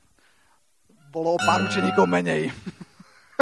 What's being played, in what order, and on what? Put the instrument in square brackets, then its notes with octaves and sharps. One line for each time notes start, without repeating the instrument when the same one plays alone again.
[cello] G#2 G3 [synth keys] F#5 E6 F6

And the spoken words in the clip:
bolo o pár učeníkov menej.